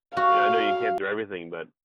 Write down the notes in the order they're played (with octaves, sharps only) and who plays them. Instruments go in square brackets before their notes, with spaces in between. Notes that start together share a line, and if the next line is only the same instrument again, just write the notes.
[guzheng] F#4 [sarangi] F5